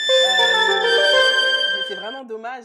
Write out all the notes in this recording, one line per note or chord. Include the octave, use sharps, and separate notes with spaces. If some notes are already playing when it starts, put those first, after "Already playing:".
Already playing: A6
C5
A#4
A4
G4
A#4 G6
D5
C5